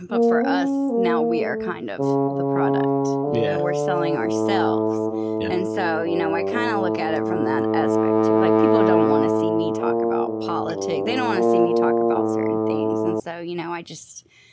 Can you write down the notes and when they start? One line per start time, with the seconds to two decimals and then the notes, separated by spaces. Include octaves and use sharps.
0.12 A#3
0.43 C#4
0.90 A#3
1.37 A3
1.99 C#3
2.31 C#3
3.24 D3
4.18 A2
5.12 A2
6.05 G2
6.52 A2
6.99 A2
9.80 A#2
10.26 A2
10.74 G2
11.05 A2
11.36 A#2
11.67 A#2
12.14 A2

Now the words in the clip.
But for us, now we are kind of the product. You Yeah. know, we're selling ourselves. Yeah. And so, you know, I kind of look at it from that aspect too. Like, people don't want to see me talk about politics. They don't want to see me talk about certain things. And so, you know, I just,